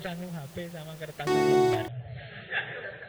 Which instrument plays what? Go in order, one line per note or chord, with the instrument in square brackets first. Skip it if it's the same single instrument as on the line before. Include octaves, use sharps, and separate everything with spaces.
[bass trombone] D2 [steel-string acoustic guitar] A2 [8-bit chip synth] F#4